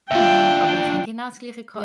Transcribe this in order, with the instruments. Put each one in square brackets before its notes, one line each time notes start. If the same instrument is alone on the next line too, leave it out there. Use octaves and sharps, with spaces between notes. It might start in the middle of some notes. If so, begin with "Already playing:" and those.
[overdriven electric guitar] D#2 D4 [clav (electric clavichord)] F4 E5 [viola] G5